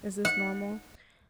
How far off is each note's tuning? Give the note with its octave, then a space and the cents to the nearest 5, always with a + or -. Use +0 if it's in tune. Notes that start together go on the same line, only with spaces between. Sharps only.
F#5 -20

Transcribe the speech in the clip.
Is this normal?